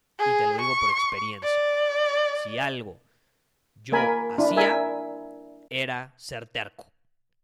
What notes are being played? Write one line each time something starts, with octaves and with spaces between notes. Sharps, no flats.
G#4
C#6
D5
A#3 A#4 G#5 B5
D4 E4
A#4 E5 G#5